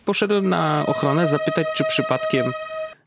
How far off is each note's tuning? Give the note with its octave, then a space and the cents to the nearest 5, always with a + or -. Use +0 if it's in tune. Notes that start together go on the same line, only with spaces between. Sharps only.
D#5 +25